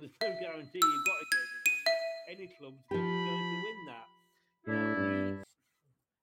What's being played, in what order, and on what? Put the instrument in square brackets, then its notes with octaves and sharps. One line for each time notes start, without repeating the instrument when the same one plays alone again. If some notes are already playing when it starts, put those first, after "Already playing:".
[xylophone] E5
E6
D#7
G#6
D#7
E5
[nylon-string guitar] F3 G4 [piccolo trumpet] B5
[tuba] A2 [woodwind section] D4 E4
[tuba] G2